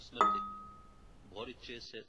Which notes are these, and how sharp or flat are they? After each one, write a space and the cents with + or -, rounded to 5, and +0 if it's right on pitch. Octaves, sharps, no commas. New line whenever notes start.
D#6 +25